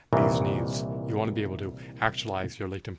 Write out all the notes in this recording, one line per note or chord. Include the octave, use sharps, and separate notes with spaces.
C2 A#2 D#3 E3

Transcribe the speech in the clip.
these needs. You want to be able to actualize your latent